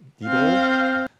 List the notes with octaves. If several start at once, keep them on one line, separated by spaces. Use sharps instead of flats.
C4 F5